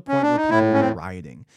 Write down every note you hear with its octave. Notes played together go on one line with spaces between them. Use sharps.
C#4
D4
D#4
A2 E4
C#4
C4